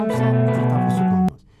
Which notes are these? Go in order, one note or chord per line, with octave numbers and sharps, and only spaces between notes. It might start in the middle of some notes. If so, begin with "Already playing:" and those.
Already playing: A3
B2 B4
A4
A3
B4
B2
F#3
F#3